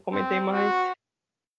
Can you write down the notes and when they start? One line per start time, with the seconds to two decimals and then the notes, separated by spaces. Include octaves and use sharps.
0.12 C4
0.53 F#4